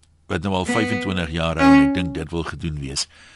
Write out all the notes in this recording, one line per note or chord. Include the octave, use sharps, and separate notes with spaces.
B3
C#4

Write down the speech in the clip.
wat nou al 25 jaar hou en ek dink dit wil gedoen wees.